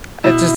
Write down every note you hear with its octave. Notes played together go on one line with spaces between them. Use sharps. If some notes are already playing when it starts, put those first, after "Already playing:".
B2 B3 E4